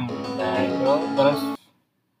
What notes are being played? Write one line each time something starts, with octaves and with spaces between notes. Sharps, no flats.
C#2 C4
B3
F#3
B2 C#4
C#2
B3
A2
D4
A3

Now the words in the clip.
Hmm, nah Hmm. itu terus